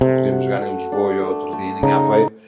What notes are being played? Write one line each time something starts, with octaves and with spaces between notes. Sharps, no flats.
C3 A3
F#4
A3
D4
A3
A3
C#3 D#4